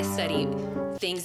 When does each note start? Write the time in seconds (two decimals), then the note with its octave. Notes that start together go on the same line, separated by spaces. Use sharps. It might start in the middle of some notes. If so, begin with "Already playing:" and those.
Already playing: G2 G3
0.32 F2 C#3 G3
0.75 G3 C#4 C#5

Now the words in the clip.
study things